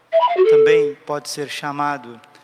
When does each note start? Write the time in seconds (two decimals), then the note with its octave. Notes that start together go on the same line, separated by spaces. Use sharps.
0.12 E5
0.21 B5
0.29 F5
0.37 F#4
0.45 A4